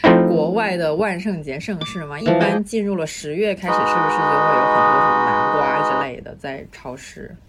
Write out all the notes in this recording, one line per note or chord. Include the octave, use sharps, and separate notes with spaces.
F3 A3 C4 D#4 E4
D6
E3 F3
G#4 D5 D#5 G5
G#3 D#4 F#4 B4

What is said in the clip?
国外的万圣节盛事吗？一般进入了十月开始，是不是就会有很多什么南瓜之类的在超市？